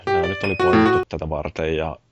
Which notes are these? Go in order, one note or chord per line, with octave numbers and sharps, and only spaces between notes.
G4
D5
D#7
F#4
A2
F#4